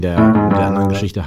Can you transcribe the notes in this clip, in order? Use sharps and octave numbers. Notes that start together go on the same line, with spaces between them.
A2
G#2
G2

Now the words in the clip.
der, in der anderen Geschichte,